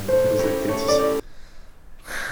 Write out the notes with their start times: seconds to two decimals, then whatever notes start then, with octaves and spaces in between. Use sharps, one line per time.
0.08 A3 C5
0.38 C#4 E4 G4 A#4
0.68 A3 C#5
0.88 D5
0.98 C#4 E4 G4 A#4